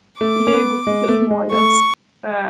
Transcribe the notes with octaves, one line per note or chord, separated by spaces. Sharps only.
A3 D6
C#4
B3
G#3
A3
G#3
A3 C#6